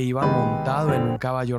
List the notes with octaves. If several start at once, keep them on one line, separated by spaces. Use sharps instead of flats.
C3 D#3 G#3 B3 B4
F2 D3 F3 C4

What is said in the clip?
iba montado en un caballo